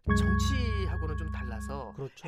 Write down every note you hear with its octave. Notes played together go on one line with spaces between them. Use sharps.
C2 F#2 G#3 C#6 G#6